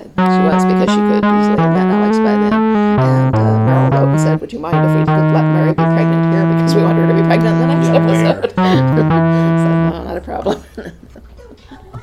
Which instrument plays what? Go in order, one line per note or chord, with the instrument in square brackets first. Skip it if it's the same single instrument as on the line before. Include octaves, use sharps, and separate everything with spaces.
[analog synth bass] F#3
F#3
G#3
G#3
E3
F#3
G#3
A3
G#3
A3
G#3
C3
A2
C3
C#3
D#3
D#3
D#3
E3
F#3
C3
D#3
E3